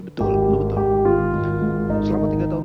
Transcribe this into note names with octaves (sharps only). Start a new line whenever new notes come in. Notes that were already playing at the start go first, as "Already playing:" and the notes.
G#1 G4
G#2
G#1 G4
D#3 F4
G#1
G#2
G#1 D#4
D#3